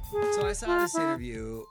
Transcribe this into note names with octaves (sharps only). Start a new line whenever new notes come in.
G#4
F4
E4